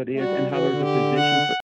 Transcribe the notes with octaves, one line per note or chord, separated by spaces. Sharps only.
A3
G3 F#4
E3 F#4
D3
G4
F#5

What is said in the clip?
it is and how there's a position for